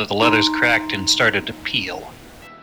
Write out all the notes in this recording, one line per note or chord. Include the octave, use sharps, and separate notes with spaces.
D#4 A#5 C6